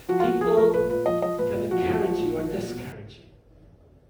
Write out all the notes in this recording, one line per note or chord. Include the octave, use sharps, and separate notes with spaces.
F3 F#4
F4
F3 F#4
F3 G#4
F3 A#4
A#2 B4
A#2 B4
F3 D#5
F3 D#5
A#2 B4
A#2
F3 F#4
F3
F3
A#2
F3
A#2
B2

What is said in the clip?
people can encourage you or discourage you.